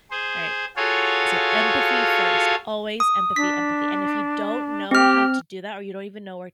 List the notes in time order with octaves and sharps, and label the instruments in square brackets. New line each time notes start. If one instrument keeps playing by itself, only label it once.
[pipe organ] G#4 C5
F4 F#4 G#4 A4 C#5 F5
[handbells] D#6
[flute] D4 [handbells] B6
[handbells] C4 F6 [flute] G4